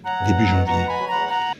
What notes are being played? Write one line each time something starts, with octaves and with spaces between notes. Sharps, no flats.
F#3 F#5 A#5
E2
F#3
B2
B2 F#5 A#5
B2 G#5 B5
F#3
E2 F#5 A#5
F#5 A#5